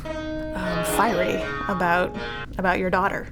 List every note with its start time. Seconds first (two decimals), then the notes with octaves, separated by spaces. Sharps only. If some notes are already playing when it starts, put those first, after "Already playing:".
0.05 D#4
0.62 B2 G#3
0.86 E2 D4 G#4
1.04 G#2 A#3
1.40 C#3
2.14 A#2 A#3